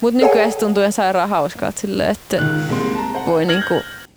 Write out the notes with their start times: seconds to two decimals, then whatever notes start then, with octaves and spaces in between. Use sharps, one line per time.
0.21 G#4 A4 C#5 F5 F#5 G#5
2.38 C#2 D#3 F#6
2.68 C2 G#3 A#3 C4 C6
2.95 A5 A#5
3.15 C5 F#5
3.48 F6 G#6 A#6 F#7
3.61 G6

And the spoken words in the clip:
Mutta nykyään se tuntuu ihan sairaan hauskalta silleen, että voi niin kuin